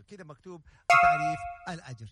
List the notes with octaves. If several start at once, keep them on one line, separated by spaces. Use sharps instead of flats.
F5 C#6 D#6 E6